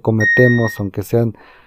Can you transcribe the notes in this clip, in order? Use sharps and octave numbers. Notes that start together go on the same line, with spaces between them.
A#6